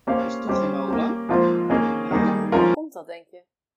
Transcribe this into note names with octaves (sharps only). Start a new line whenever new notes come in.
A#3 C#4 G4 C5 F5
G3 C#4 G4 C5
A#3 C#4 G4
G#2 F3 A#3 F4 C5
D#3 A#3 C#4 G#4 D#5
D#3 G3 A#3 D#4 G#4
F3 G#3 C#4 F4 A#4